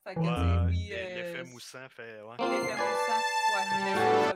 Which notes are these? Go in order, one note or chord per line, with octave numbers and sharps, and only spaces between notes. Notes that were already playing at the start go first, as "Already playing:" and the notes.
E3
F2
A#3 C4 F4 C7
B4 D5 G#5 A5
G3
A2 B3 D4 F#4 A4 G#5